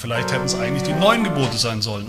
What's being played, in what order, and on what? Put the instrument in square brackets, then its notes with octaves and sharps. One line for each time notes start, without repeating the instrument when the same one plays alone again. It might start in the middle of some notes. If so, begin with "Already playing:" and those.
[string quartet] F#3 [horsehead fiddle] F#4 D5 [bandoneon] A4 A#4 C5
[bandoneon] E2
C3 G4
D4 F4 A4